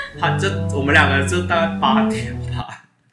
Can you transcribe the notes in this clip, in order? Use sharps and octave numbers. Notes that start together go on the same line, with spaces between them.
G2 D3
E3
F#2
G2 G3
A3
E2 B2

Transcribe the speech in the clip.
他就我们两个就大概八点吧